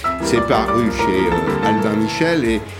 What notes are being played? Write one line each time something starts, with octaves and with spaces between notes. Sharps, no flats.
F2 E5 E6
E3 G3 A#3
A#2 D5 D6
G3 A#3
G2 D5 D6
F3 A#3
A2 A#4 A#5
F3 A#3
F2 A4 A5
D3 G3 A#3
A2 A4 A5
E3 A#3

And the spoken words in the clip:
C'est paru chez euh, Albin Michel et